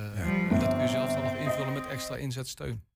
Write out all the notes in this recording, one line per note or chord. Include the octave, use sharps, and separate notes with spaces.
F3 G3
G1 C4
D#5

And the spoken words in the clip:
ja. dat kun je zelf dan nog invullen met extra inzetsteun.